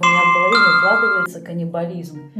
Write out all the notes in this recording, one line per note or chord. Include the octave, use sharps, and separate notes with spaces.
C6 D6 C7 E7
D#6 F6